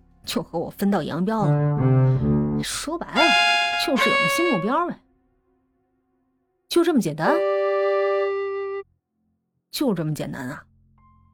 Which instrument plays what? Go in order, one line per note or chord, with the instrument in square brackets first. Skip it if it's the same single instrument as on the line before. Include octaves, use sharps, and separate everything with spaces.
[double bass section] D3
C3
D2
[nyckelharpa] F5 G#5
C#5
[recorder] G4 [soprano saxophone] D5